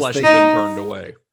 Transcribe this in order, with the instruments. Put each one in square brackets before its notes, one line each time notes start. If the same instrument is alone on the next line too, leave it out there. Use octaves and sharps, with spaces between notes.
[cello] D#4